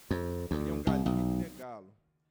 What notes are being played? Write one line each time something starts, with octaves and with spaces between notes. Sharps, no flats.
F2
D2
C2
B1